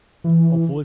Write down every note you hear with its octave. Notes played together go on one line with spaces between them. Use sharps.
E3